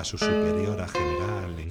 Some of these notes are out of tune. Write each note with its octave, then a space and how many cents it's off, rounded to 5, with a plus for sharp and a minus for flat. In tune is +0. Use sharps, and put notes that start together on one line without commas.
G#3 +45 D5 +30
F4 +30 C5 -10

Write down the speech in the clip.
a su superiora general en